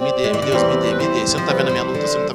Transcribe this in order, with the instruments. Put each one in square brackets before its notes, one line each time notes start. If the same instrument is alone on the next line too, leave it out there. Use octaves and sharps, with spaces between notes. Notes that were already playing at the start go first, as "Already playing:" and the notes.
Already playing: [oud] C4 [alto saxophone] D5
[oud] G#3
E3
D3
E3
[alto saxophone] B4
[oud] E3 [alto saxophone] C5
[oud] F3 [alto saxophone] C5
[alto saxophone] B4
[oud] F3 [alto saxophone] C5
[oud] E3
D3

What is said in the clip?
me dê, me Deus me dê, me dê. Você não está vendo a minha luta, você não está